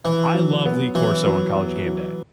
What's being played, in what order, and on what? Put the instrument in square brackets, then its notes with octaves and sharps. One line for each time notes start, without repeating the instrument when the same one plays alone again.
[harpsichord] E3 [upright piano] E4
[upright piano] F#3
B3
[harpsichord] E3 [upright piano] F#3
[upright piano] F#3
B3
F#3